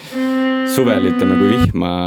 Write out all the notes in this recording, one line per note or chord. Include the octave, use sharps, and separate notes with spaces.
C4
B3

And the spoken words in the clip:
suvel ütleme, kui vihma